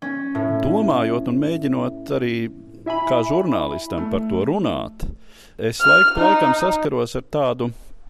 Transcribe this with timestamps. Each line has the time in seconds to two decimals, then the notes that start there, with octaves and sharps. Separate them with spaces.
0.02 C#4
0.35 A2
2.86 E4 E5 G#5 B5
3.98 A3
5.81 F6
6.18 D#4